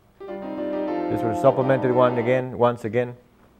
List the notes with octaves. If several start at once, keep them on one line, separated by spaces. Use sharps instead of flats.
G4
G3 D4 F4
C4 D#4
G3 D4 F4
D#4 G4
F3 F4 A4
G2 D#4 G4
D#4 G4
D#4 G4
F4 A4
A2 D#4 G4
D4 F4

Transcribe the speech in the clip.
This was a supplemented one again, once again,